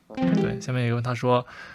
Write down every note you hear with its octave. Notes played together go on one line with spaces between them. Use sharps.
E3 F3 G#3 C4 G4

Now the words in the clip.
嗯对，下面一个问他说，